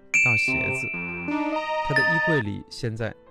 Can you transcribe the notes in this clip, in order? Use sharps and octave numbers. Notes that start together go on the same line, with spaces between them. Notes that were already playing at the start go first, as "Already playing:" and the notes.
C#7 D7 E7
C3
F2
D4 D#4
D#5 A#5
A6